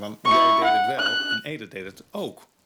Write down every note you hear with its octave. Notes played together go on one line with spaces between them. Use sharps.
E4 C#6
F#5
F#6